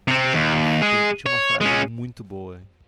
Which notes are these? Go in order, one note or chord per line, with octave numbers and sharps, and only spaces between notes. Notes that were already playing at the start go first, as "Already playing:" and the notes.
C3 C4
D#2
G#3 G#4
C#5
G#3 C#4